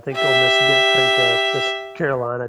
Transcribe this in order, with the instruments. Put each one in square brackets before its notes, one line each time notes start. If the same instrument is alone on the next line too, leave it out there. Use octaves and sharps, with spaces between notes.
[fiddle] G4 E5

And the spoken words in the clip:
think Ole Miss will get it cranked up. This Carolina